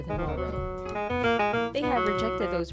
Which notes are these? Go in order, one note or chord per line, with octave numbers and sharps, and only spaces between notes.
G#3
F3
D#3
F#3
F#3
G#3
B3
A#3
G#3
A#3
B3
F#3
F3